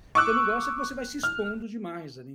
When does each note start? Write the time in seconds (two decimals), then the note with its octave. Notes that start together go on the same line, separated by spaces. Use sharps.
0.15 C#6 D6 E6 F#6
1.23 F6